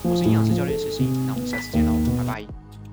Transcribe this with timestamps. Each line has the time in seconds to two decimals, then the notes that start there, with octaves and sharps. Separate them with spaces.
0.04 F3
0.25 A2
0.51 F3
0.68 A4
0.99 C3
1.36 B3
1.53 B6
1.74 D#2
2.07 B2